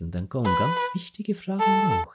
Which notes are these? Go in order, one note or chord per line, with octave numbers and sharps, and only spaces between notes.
B4
A4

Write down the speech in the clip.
Und dann kommen ganz wichtige Fragen hoch.